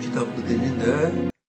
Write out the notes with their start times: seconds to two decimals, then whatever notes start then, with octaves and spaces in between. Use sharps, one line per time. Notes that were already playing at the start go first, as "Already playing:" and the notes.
Already playing: A#2 G#3 B3 D#4
0.36 F#2 C#3 F3 B3 F4